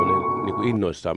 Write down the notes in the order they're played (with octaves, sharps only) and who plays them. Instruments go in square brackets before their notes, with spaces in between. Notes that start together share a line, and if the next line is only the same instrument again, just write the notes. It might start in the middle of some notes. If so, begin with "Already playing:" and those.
Already playing: [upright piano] C#6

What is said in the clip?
on ne, niin kuin innoissaan